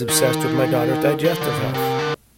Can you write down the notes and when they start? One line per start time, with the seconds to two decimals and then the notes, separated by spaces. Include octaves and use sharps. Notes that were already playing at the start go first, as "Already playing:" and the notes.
Already playing: A#4
0.09 D#3
0.75 A#4
1.24 F3
1.41 D3
1.58 C3
1.74 C3 A#4
1.99 D3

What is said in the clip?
obsessed with my daughter's digestive health.